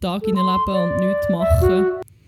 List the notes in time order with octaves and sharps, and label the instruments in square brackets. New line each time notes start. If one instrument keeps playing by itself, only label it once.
[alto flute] A4
C6
D5
E5
F#4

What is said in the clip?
Tag leben und nichts machen.